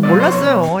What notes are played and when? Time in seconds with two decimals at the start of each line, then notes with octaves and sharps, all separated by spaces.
0.03 B2 D5
0.20 C5
0.31 B2 C#5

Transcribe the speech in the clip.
음. 몰랐어요.